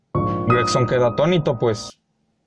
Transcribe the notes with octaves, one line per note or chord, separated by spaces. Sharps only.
A#1 G#2 F3 C#6
D#6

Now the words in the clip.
Gregson queda atónito, pues